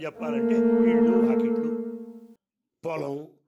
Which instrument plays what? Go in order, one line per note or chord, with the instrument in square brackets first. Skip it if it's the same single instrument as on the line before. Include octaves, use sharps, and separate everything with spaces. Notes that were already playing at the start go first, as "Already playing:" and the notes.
[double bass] A3 A#3